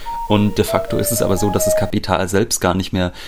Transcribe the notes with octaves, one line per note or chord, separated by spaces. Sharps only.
A#5
A#4
E5
D5
D#5
G#5
D#5